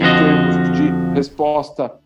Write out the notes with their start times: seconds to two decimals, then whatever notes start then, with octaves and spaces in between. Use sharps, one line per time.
0.01 F2 D3 F3 F#4 D#5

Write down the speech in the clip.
em termos de resposta